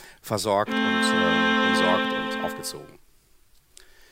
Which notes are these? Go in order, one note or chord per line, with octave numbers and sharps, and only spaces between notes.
A3 C4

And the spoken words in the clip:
versorgt und ähm, umsorgt und aufgezogen.